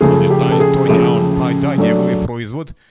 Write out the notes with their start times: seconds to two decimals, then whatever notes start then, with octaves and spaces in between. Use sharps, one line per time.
0.01 C#3 F3 A3 G#4
0.30 G4
0.52 A4
0.60 G#4
0.89 C#3 F3 A3 G#4
1.78 F#3 A3 D4